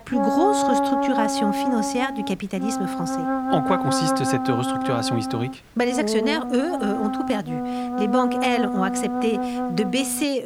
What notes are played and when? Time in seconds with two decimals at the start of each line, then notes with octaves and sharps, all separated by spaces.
0.10 C#4
2.55 C4
5.82 B3
6.00 G#3
6.08 A3
6.35 B3
6.63 C4
6.70 C#4
6.78 C4
7.44 B3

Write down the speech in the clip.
plus grosse restructuration financière du capitalisme français. En quoi consiste cette restructuration historique? Bah, Les actionnaires, eux, euh, ont tout perdu. Les banques, elles, ont accepté de baisser